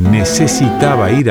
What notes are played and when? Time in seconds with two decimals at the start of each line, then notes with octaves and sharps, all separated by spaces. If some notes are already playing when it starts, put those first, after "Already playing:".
0.05 D2
0.19 E3
0.39 F#4
0.50 C4
0.63 G4
0.80 F#4
0.93 E4
1.05 G#4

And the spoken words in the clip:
necesitaba ir